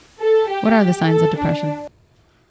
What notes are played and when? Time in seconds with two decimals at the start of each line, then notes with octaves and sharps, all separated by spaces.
0.21 A4
0.51 G4
1.09 A4
1.38 D4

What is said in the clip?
What are the signs of depression?